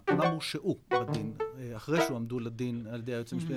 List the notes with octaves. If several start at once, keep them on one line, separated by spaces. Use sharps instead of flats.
F3 D4 F#4 G4
C5 D5 F#5 C#6
F#4 B4 F#5 C#6
D3 D#3
A4
E4 A#4 D#5 E5 F#5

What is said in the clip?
כולם הורשעו בדין, אחרי שהועמדו לדין על ידי היועץ המשפטי mm-hmm.